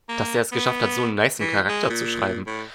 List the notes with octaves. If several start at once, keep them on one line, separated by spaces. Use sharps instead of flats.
A#3
B3
E3
G#3
A#2
A2